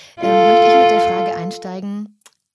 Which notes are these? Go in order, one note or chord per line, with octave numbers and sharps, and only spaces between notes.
F4 A4